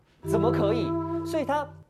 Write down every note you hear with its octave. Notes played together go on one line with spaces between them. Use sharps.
F#2 D#3 E4 G4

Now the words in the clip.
怎么可以？所以他。